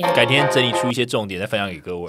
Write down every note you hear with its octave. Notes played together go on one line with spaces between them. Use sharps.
F3 A#3 C#4
C3 F3 G#3
F3 G#3